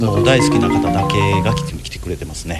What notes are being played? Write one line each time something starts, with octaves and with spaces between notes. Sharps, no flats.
D3
F4
D3
D3 D4
F4
A#3
G4
D4 G5
F3 F5
G5
D3
C6
D3 A#5
F3 A#5
D3